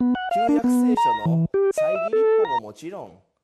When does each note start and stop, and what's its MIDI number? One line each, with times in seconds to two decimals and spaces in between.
0.01 0.14 59
0.15 0.29 78
0.31 0.47 77
0.49 0.58 62
0.64 0.94 59
0.97 1.25 82
1.26 1.45 52
1.54 1.71 67
1.77 1.95 75
1.95 2.08 76
2.13 2.44 69
2.45 2.58 82